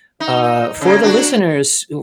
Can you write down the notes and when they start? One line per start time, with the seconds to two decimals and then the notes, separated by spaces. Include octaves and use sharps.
0.20 D#4
0.81 C#3 A#3
1.03 D4 F#4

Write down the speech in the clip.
Uh, for the listeners